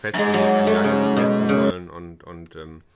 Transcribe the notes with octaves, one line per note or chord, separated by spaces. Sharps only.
F#2
G#2 G#3
F#3
A3
C#3
B2
C#3